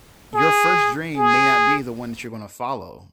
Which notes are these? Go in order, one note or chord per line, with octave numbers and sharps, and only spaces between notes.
G#4
G#4